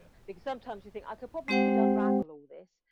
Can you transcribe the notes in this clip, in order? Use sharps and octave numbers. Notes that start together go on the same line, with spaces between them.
G#3 C4 G4 C5 F#5 G5